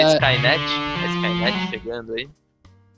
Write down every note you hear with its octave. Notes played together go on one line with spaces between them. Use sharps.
B2
C#3
D3
F3
G#3
F#3